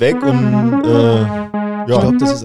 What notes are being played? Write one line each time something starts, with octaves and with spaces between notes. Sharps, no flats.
B3
C#4
B3
G#3
G#3
A#3
C#4
D#4
C#4
A#3
G#3
G#3
G3
B3
C#4